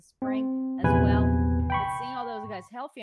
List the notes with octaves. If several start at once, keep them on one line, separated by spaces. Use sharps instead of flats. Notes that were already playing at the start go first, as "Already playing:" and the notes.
C4
A#1 E2 C3 B4 G#5 G#6
G5 B5 C#6